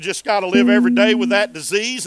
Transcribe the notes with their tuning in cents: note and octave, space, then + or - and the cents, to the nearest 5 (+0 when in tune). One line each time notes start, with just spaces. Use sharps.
B3 -30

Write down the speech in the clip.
just got to live every day with that disease